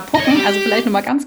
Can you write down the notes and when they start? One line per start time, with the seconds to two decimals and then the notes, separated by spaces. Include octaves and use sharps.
0.15 D#5
0.20 C#5
0.25 D#5
0.31 D5
0.36 G4